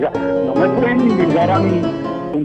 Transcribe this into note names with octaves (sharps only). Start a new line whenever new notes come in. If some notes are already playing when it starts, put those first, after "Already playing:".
Already playing: F3
C#4 A#4
F3
C3 G#4
F3
C4 G4
F#4
D#3 E4
D4
G#2 D#4
E4
E3
D#4
C#3 E4
F3 F4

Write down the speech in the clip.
sea, no me pueden indilgar a mí un